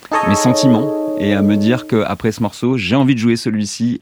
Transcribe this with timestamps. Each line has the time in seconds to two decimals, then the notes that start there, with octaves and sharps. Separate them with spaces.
0.12 D#4 G#4 A4 C#5 D#5